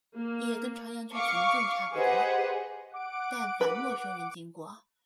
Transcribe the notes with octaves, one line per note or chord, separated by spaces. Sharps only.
A#3
F5 C#6 D6
G4 G#4 B4 C5 D#5 F#5
F#5 D6 D7
B4